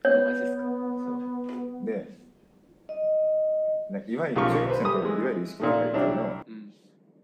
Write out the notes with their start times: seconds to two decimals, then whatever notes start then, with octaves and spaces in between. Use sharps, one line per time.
0.05 B3 C#5
2.89 D#5
4.36 B1 C#3 F3 A#3 G4 C#6
4.66 B4 C5
4.84 A3 G4 D#6
5.02 E3 G#3
5.60 A#2 D#3 A3
5.94 C2 F#3 D4 E4